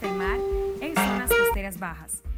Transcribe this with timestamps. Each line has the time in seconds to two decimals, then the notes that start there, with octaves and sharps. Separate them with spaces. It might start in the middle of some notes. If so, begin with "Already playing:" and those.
0.04 G4
0.96 G3
1.31 A#4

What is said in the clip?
del mar en zonas costeras bajas.